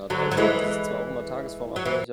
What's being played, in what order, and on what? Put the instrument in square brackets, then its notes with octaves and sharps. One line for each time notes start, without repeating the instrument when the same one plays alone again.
[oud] D3 F#3
F#3
E3 G#3
F#3
E3